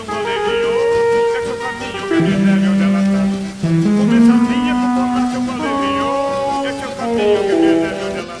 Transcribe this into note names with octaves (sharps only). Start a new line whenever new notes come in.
G#4
A#4
G#4
A#4
A#4
G4
E4
E3
G3
E3
G#3
A#3
A#3
B3
D#4
C#4
A#3
G#3
G3
E3
E3
G3